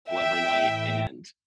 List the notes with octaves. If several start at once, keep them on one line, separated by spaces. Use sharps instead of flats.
E5 G5
A2 E3